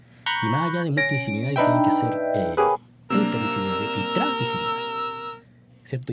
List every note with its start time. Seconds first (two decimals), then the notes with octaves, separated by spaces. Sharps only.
0.26 A#5 B5 C#6 F#6 G6
0.97 C#4 A#6 D7
1.56 D4 D#4 B4 E5 G5
2.57 A#3 C#4 G4 G#4 B4
3.10 C3 A#3 D4 A#4 E6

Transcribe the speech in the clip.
Y más allá de multidisciplinario, tienen que ser eh, interdisciplinario y transdisciplinario. ¿Cierto?